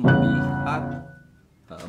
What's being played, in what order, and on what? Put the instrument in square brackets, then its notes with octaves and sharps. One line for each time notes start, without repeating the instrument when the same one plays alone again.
[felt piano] G1 E2 C#3 B3 F#6